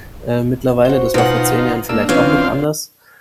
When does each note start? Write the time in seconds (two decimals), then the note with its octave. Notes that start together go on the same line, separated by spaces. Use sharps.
0.85 F#4 C5
1.14 B2 D#4 F4 F#5
1.89 A#3 D4 E6
2.09 E3 C4 C#4 F4 F5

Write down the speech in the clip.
äh, mittlerweile. Das war vor zehn Jahren vielleicht auch noch anders.